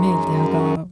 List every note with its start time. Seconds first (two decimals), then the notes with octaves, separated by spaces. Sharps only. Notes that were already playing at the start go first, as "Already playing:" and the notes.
Already playing: F#2 G#3 D#4 F#4
0.60 F#4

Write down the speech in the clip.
meeldi, aga